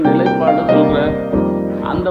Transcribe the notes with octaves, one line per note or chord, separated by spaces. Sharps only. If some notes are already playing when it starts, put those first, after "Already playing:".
C3 G3 A#3 G5
G5
F5
C3 G3 A#3 D#5
F2 D#3 G3 A#3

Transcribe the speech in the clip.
நிலைப்பாடை சொல்கிற அந்த